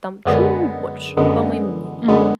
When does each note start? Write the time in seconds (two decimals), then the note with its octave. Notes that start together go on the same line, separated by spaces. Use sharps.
0.25 F#2 D3 G#3 B3
1.17 F#2 D3 G#3 B3
2.08 F#2 D3 G#3 B3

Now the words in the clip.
там чуть больше, по моему мнению.